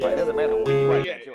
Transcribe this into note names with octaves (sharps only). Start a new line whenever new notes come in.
A3 C4 F4 C5
C#5
C5
A#4
A4
C#3 F3 G#3 G#4